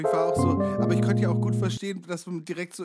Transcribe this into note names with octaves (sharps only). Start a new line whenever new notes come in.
G#4 A4 C5 E5 F5
F#2 C3 B3 C#4 C6
G3 D5
A#2 G#3 A#3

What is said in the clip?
Ich war auch so, aber ich konnte ja auch gut verstehen, dass man direkt so